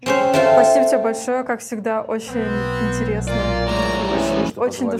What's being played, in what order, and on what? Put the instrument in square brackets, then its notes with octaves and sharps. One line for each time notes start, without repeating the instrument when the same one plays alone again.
[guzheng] C4 C#4 C5
A3 C4 F4
[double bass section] B1 [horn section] B3 C4
[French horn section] A#2 [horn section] A#3 F4 [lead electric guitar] D5
[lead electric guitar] A2 G#3 [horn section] C#5 D5 A#5
[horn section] C3 B3 [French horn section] E3 C#4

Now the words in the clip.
Мгм. Спасибо тебе большое, как всегда, очень интересно и очень, что очень позвали.